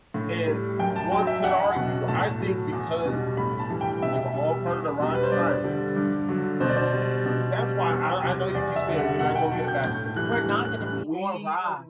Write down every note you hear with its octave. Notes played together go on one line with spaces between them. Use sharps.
A2
G3
F#2 G5
A5
F#3 G5
E5
E2 F#5
B2 F#3
A2 A5
F#3
E2
B2 G3
A2 B5
A5
E3 G3
G5
B2 E5
G3
E2
B2 G3
B4
C5
G2 D5
D3 G3
G2
D3 F#3
B2 C5
D5
C5
G3
B2
G3
E2
C3 G3
E2 D5
E5
D3 G3
F#5
B2 F#5
G5
F#3 A5
G6
A2 G6
E3 G3 F#6
F#6
A2 F#6
F#6
E3 G3 F#6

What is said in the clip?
and one could argue, I think because they were all part of the Rocks Pirates, that's why I, I know you keep saying we're not going to get a backstory. We're not gonna see we more rocks.